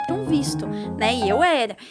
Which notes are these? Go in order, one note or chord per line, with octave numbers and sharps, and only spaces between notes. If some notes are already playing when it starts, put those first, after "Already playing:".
Already playing: G#5
C3
D2
D#3
G#3
F2
F2 G5
F2 G5
F5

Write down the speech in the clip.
para um visto, né? E eu era.